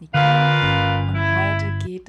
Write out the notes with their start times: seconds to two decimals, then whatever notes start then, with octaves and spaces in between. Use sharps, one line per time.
0.14 A#2 D3 B4 F5
0.62 G1 C#4
1.14 E4